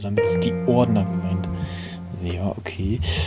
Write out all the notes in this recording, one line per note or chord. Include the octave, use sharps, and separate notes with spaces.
F#2 F3 A#4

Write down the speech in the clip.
Damit ist die Ordner gemeint. Ja, okay.